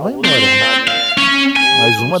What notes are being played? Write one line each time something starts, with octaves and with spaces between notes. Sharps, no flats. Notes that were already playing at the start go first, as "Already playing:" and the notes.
C4
F5
C#4
G#5